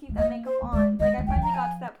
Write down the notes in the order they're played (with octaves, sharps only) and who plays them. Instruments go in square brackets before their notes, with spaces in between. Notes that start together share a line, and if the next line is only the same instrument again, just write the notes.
[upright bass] G#3
[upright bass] A#3 [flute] D#5
[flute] C5
[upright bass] A#3
[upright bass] G#3 [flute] D5
[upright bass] G#3 [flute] D#5
[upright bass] G#3
[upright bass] G3 [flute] G5
[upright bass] F3
[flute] A#5
G#5